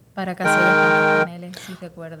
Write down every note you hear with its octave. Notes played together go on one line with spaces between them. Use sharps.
D#3 G#3 A#4 G5